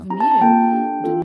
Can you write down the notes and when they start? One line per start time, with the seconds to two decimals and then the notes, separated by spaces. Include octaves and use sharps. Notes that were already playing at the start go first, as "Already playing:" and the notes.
0.10 C4 E4 G4 A#5
0.20 A5
0.31 A5
0.41 A#3 F4 A4 G5
0.73 D4 G4
1.04 C4 F4 A4